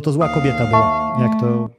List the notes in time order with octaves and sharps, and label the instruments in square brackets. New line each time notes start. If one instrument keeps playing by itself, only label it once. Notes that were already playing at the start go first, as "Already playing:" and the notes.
[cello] D#2 F5 [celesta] D#6
[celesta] E5 A5 C#6
[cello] A3